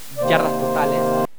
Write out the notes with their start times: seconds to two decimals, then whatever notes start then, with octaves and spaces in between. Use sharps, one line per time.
0.18 D5
0.21 C3 D#3 A#3 C5
0.62 C5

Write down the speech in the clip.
yardas totales,